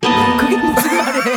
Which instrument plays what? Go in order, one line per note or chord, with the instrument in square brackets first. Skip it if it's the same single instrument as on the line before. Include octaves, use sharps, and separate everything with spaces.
[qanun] A#3 B3 D#5 [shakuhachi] A5